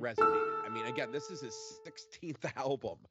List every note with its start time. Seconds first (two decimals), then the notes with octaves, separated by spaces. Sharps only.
0.18 A4 E6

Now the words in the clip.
resonated. I mean, again, this is his 16th album.